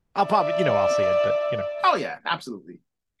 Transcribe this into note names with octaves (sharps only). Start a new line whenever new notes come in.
D5 E5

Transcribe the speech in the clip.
I'll probably, you know, I'll see it, but you know, Oh yeah, absolutely.